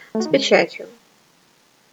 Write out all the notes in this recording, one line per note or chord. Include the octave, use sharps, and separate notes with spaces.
A3
F#4
D#4
D#3
G#3